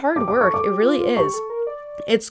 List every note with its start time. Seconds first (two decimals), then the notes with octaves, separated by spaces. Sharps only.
0.16 G4 D6
0.28 D6
0.41 A4 C#6
0.54 D6
0.66 G4
0.83 F4
1.00 F4
1.17 G4 C#6
1.34 A4
1.50 A#4
1.67 D5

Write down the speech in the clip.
hard work. It really is. It's